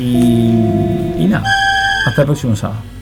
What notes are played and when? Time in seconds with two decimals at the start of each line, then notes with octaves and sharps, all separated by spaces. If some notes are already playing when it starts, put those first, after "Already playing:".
0.14 F3 E4 F4
1.43 G5 G6 G#6
1.75 A5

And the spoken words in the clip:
y, y nada. Hasta el próximo sábado.